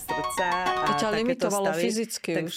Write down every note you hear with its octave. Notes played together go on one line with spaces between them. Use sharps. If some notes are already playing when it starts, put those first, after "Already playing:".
F#4 D#5 A#5
C#6
A#5
C#6
F#4 D#5 C#6
D#6
C#6